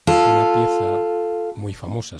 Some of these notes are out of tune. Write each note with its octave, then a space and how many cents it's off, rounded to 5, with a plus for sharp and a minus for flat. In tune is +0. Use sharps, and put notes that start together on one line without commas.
F4 +0 A4 +0